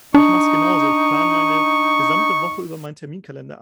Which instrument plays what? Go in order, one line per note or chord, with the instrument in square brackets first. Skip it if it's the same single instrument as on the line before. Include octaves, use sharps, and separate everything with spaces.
[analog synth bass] D4 [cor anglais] D#4 [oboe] C#6